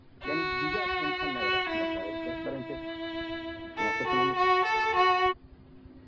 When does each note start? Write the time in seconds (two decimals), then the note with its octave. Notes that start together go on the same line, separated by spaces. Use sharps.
0.22 F#4
1.40 F#4
1.70 E4
1.99 E4
2.59 E4
3.77 A4
4.07 F#4
4.36 F#4
4.65 A4
4.95 F#4